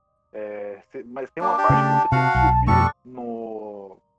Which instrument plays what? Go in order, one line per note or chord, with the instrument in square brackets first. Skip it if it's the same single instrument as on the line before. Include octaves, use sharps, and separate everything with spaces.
[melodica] A#3 D4 [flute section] D6
[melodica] D4 G4
[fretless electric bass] C#3 A3 [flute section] A5
[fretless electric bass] C3 [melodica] F#4 F5 F#5
[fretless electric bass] B1 [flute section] A5
[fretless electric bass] F2 B2 A3 [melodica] G3 A4 C#6 [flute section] D4